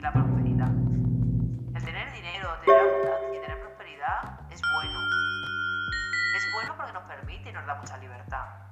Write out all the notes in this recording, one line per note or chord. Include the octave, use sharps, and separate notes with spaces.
A1 B2 F#3 C#4
G4 C#5 E5
F6
F#6
A#6
B6